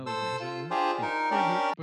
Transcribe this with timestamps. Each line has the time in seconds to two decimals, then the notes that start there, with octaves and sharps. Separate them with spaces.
0.06 A4 C5 E6
0.40 F4
0.71 D4 F4 G4 G#4 C5
1.02 D#4 A#4
1.31 C#4 D4 G4 A#4 D5